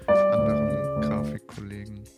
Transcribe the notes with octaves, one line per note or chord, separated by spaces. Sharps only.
G3 D5
D2
C#3
D2